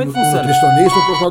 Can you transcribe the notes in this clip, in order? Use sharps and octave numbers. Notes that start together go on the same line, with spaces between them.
F#5
F#5
B5 C#6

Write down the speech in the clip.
é que Um funciona? nutricionista, um profissional